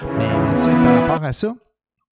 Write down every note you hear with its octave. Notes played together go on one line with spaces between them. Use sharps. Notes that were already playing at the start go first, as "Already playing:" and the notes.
Already playing: D#2 C#3 E3
E3 B3 E4 B4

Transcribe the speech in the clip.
Mais, mais tu sais, par rapport à ça,